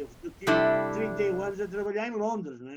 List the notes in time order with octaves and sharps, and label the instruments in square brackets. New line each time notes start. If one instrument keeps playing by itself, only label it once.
[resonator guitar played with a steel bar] C3 G3 D4 E4 A4